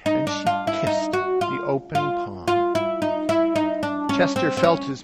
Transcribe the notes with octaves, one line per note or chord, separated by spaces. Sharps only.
D#4
D4
F4
E4
D#4
F#4
F4
F4
F4
E4
D#4
E4
D#4
D4
C#4
C4
C4
C#4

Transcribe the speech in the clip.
and she kissed the open palm. Chester felt his